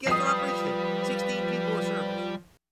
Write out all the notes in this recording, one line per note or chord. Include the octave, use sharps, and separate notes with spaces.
F3 G3 B4 D#6 C7